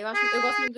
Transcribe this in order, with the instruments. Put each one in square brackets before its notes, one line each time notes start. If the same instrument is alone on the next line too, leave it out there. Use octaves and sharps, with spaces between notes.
[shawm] G#4